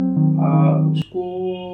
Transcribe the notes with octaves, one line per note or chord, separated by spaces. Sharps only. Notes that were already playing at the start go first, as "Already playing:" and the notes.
Already playing: F#3 C4
D#3
D#3